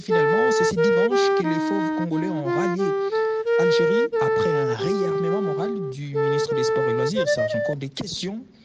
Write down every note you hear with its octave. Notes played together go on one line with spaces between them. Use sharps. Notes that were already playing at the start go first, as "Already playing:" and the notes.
A4
A#4
G4
D#4
D#4
F4
G4
A4
A#4
A#4
A4
G4
A4
A#4
A4
C5
D5
D#5
D#5
D5